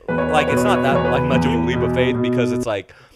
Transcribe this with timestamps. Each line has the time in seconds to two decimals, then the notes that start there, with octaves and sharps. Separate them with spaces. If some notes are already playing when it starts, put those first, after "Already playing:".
0.08 E2 B4
0.18 C#5
0.28 B4
0.38 C#5
0.47 B2 B4
0.57 C#5
0.66 B4
0.75 C#5
0.86 B4
0.91 E2 C#5
1.05 B4
1.32 E2
1.73 B2
2.14 B2